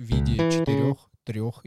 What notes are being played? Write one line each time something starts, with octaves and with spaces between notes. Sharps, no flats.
C#2
E3
C#3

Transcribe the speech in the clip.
виде четырех-трех